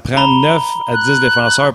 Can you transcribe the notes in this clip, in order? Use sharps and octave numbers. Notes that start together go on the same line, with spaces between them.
A#5 B5 G7
F#6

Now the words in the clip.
prend 9 à 10 défenseurs